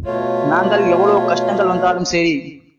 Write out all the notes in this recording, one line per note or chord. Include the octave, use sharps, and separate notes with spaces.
B2 A3 F4 C#5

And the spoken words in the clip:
நாங்கள் எவ்வளவு கஷ்டங்கள் வந்தாலும் சரி